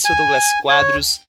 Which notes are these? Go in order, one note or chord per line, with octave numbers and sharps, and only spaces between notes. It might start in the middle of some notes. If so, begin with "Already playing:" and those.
G#5
C#5